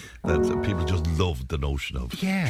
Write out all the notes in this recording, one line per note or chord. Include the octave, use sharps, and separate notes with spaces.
F#1 F#4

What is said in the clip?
that people just love the notion of Yeah.